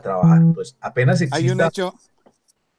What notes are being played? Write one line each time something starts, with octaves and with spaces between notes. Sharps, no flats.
E3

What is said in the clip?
trabajar. Entonces, apenas exista... Hay un hecho,